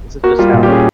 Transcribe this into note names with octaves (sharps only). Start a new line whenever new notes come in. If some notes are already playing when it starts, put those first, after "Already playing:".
A#3 F#4
G3 F4
A#2
G4
C#4 G#4